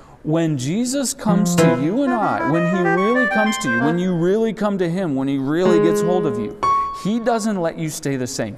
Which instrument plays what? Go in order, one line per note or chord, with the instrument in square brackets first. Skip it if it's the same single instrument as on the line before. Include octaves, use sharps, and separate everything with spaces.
[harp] F3
[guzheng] E3 [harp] E4 C5
[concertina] F4
C#4
E4
D#5
F4
G4
C#6
D5
G5
C6
C5
A#3
[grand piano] G#3
C#6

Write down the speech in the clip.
when Jesus comes to you and I, when He really comes to you, when you really come to Him, when He really gets hold of you, He doesn't let you stay the same.